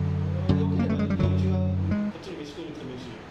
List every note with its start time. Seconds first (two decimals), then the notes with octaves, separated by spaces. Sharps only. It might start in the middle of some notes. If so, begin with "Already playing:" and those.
Already playing: F#2 D3
0.49 F#2 D3
0.79 A#3
0.89 A3
0.99 G#3
1.10 G3
1.19 F#2 D3 F#3
1.91 G#3